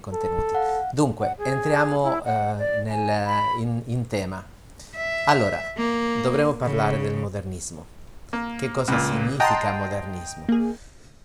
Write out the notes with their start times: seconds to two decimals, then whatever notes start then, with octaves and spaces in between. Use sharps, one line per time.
0.13 A4
0.55 F5 F#5
1.20 F#5
1.38 G#4
2.03 E4
2.25 F#5
2.59 D5
2.90 G#5
3.26 B5
4.96 E5
5.77 A#3
6.63 C#3
8.33 A#3
8.88 C#2 A#2
9.40 D#5 F#5 G5 A5 A#5 C6
10.49 A#3 G#4